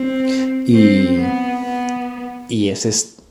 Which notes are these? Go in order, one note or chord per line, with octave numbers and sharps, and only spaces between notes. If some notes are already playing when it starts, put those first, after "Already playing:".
Already playing: C4
C4
B3
B3